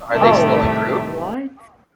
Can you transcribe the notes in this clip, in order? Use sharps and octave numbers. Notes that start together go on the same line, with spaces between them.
A2 C3 D#3 E3 G3 A3